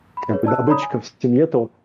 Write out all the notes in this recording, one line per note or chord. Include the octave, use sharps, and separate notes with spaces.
B5
G#4 B4 C#5
D5 A5 E6 F#6
C#5 D5 A#5 B5 D#6
G#5